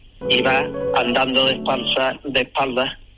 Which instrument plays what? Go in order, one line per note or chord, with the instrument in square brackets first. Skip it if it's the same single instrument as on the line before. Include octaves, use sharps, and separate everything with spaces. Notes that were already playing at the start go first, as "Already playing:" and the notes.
[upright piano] C#3 F#3 A3 B4
A4
B4
C#5
B4
E5
D3 F#3 A3
D5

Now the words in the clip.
y va andando de espalda, de espaldas